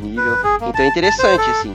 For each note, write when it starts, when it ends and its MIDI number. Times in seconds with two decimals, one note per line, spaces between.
0.17 0.41 71
0.44 0.56 68
0.61 0.71 58
0.74 0.93 81
1.03 1.14 81
1.19 1.36 72
1.38 1.61 69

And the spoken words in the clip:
nível. Então é interessante, assim,